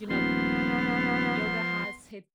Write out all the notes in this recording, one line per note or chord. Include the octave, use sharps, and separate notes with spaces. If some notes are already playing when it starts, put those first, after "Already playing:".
D#1 F3 B3 C6